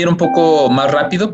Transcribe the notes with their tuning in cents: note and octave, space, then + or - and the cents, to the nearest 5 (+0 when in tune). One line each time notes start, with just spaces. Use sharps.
C4 +0 G5 +0